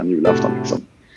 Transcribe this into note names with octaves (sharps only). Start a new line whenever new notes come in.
A2 C3 D4 F#4 A4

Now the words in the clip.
än julafton. Liksom.